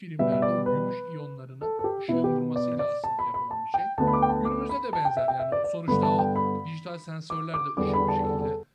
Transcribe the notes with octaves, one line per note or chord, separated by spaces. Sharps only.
B2 G3 B3 E5
E5
D5
B4
A4
A4
G4
B2 B3 E4
G4
D5
D5
A5
B5
B5
A5
G5
D2 D3 B3 A5
B5
D6
G5
A5
D6
B5
A5
G5
E5
G5
E5
D5
D5
G2 D3 B3 B5
A5
G5
B5
D6
D6
E2 D3 G3 B3 D6
B5
A5
A4
A4